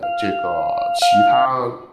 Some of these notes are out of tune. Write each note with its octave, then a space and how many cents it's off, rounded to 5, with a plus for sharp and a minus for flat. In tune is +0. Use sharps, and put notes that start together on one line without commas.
F5 -10
F5 +10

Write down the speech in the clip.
这个其他